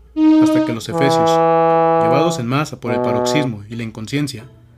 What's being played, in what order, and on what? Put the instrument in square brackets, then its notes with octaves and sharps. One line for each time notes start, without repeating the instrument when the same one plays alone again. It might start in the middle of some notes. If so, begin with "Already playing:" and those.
[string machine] D#4
[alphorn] E3
B2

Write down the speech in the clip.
hasta que los efesios, llevados en masa por el paroxismo y la inconsciencia,